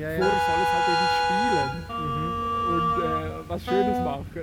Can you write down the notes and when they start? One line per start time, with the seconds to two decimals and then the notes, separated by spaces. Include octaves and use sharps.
0.21 B4 G#5 F6
1.90 A#3
3.68 B3